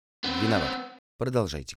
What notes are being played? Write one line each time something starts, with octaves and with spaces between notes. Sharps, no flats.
B3 C4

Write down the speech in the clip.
«Виноват. Продолжайте,